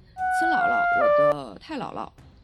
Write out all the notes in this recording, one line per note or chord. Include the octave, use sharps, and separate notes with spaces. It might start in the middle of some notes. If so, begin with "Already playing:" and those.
F#5
F5
D5